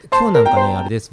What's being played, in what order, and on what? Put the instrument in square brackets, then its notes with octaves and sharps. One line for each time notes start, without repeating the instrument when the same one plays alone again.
[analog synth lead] C5 [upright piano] A5 C6
[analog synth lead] A#4
[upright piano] G5 A#5
[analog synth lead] C5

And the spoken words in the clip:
今日なんかね、あれです。